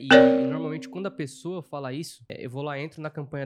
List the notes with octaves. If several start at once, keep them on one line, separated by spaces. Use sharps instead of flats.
C4 A#4 C#5 D5